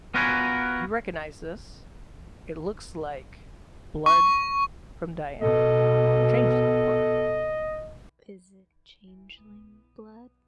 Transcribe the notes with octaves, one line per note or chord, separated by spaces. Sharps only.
B3 F4 F#4 A#4 B4 G#5
C#6
B2 A4 D#5